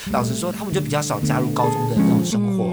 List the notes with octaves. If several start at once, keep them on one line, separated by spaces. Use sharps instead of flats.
G3 A3
D3
D3 A3 B3
G#4 A5
F3 G#3 C#4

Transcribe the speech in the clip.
老实说，他们就比较少加入高中的这种生活。